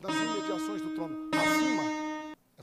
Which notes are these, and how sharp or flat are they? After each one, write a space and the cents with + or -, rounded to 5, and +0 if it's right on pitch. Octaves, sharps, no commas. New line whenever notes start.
D#4 +10
D#4 -20